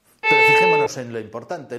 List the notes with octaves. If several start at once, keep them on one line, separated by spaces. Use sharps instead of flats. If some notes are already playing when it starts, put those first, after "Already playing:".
A4